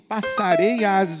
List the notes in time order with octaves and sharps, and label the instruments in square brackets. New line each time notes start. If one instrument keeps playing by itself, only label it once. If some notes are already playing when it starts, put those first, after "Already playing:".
[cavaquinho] C5
D#6
E5
D#4